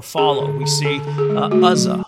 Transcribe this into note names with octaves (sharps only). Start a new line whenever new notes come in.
C#4 G#4
D3
D3
C#4 A4
D3
G#4
G#3
A3 F#4
F#3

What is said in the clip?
follow. We see uh, Uzzah,